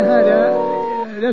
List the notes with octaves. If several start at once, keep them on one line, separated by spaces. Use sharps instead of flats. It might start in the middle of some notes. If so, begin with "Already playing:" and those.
Already playing: D3 F#3 B3 D5
A#4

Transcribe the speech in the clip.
هذا لا